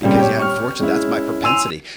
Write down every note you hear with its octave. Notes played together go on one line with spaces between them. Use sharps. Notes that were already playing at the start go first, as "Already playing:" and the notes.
A#2 C#3 G3 C4 G4
G4 C#5
C#6 F6
G#3 C#4 E4
G#5 C6 E6 D#7 F7